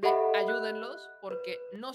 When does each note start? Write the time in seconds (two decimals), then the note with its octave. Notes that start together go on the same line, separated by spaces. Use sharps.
0.03 G4 A4 D#5 E5 F#5 B5
0.48 F#6
1.31 B4